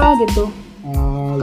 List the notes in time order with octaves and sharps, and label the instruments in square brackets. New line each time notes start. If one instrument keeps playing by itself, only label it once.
[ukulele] A#5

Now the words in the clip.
gitu. Ah, gitu.